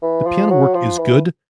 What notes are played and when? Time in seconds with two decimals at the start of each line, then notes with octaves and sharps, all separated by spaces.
0.02 E3
0.26 F3
0.50 F#3
0.74 F3
0.99 E3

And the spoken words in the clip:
The piano work is good.